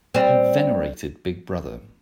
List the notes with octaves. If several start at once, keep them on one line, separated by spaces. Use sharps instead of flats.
G3 C4